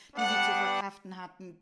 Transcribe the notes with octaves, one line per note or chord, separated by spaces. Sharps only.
G3 B3 D4 F#5